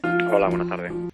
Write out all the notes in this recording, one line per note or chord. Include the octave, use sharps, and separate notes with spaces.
F3 F4
F3
F3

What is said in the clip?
Hola, buenas tardes.